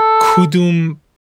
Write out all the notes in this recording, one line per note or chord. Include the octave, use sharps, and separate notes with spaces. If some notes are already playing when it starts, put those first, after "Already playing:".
Already playing: A4